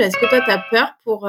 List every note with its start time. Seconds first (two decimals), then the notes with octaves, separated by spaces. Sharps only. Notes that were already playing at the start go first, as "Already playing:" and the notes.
0.14 C#5
0.24 E5
0.33 G5